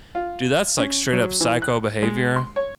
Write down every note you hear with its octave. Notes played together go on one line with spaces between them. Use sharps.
F4
C#4
F#3
E3
F#6
G#3
C6
C#5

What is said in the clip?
Dude, that's like straight up psycho behavior.